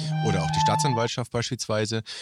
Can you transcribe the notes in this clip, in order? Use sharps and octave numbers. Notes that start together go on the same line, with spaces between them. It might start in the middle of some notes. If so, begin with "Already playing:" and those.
Already playing: D#3
G5
A5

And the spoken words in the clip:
oder auch die Staatsanwaltschaft beispielsweise,